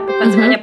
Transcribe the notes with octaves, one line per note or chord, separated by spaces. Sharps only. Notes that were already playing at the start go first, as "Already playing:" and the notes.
Already playing: G4
C5
E5